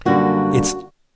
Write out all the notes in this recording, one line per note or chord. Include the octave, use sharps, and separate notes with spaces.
F#2 D3 G3 A#3 F#4